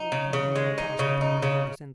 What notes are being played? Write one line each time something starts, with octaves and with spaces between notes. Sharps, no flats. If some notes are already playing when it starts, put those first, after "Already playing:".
Already playing: D#4
C#3
C#3
G#3
D#4
C#3
D#4
C#3